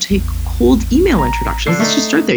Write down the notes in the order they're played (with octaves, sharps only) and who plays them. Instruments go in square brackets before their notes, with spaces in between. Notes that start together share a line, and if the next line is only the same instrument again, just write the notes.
[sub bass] A1 [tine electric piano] E2
[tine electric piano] A#5
[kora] D3 D4 [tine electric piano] C7
[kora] A3 D#4